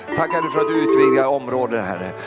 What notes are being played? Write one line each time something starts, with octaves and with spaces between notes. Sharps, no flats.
F4
B5
C6
A4
E4
G4
A#4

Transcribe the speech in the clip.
Tackar dig för att du utvidgar områden Herre.